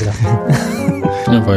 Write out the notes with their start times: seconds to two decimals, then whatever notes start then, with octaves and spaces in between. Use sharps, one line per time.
0.24 F3 G#3
0.41 A#3 C5
0.78 G2 C#4
1.01 G4 B4 G5
1.27 E2 A#2 G4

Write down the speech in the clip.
wieder. ja, war